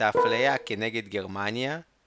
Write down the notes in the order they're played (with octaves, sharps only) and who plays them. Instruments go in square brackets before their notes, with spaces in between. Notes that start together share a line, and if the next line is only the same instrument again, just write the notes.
[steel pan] A#4 B4